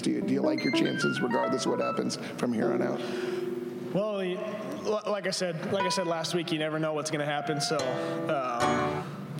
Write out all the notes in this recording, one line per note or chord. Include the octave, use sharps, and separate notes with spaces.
G3
D#4
C7
E4
G6
F6
F#5
A#5
E5
B4
E6
B3 F4 F#4
B4
F5
E3 D5
F#2 D3 D5 F#5 G#5 C6 C#6